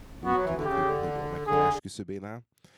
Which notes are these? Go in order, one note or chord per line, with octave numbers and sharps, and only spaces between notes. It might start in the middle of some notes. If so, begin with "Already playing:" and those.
B3 F#4
F#3
E3
D3
C#3 G4
D3
D3 G#4